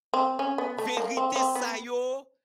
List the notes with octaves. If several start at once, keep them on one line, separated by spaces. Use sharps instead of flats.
C4
C#4
B3
A3
A#3
C4
C4
B3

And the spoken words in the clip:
Vérité ça yo,